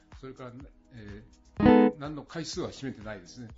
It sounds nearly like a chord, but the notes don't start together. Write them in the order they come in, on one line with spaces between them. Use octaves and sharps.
G#3 D#4 B3 A4